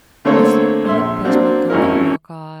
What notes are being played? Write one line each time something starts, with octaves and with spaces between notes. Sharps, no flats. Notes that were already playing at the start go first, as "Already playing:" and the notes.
D3 A3 A#3 C4 A4 C#5
A#1 E5 C6
F#3 A#3 C4 D4
G#1 C#4 E4 A#4